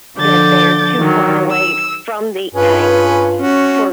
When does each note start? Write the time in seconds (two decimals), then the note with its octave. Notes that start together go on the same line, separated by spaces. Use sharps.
0.17 D3 F3 D6 G6 A6
0.98 D#3 F#3
1.50 E6
2.55 G2 C#4 F4 G#4 B4
3.40 C#4 F#4